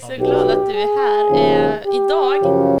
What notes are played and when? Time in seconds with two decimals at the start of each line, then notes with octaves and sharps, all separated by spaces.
0.19 B1 B2 G4
0.74 G#4
1.29 D#2 C#3 F3
1.85 G4
2.41 F#2 C#3 F3